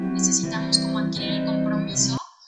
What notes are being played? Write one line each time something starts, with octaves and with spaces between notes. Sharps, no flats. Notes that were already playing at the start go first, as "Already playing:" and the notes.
Already playing: F#3 C4 E4 G4
E3 G3 C4 E4
E3 G3 C4 D#4
C3 E3 G3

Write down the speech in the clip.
Necesitamos como adquirir el compromiso